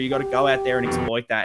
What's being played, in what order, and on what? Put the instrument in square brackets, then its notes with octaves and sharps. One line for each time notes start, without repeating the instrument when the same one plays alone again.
[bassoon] G4
[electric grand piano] F2 B2 D#3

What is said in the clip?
You got to go out there and exploit that.